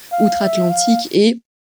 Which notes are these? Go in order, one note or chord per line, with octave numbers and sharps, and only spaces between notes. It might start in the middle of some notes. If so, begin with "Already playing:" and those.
F5
E5
F5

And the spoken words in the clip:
outre-Atlantique et